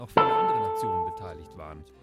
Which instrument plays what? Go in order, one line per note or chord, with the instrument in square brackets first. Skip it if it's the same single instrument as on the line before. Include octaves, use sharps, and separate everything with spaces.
[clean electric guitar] A4